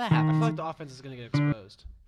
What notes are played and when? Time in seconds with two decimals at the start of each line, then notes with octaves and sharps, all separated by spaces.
0.11 D#3
1.34 D3